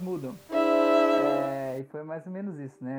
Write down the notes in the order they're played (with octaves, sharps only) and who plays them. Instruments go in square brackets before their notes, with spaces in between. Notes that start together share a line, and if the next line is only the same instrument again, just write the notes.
[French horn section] D4 G#4 C5 [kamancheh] E4 E5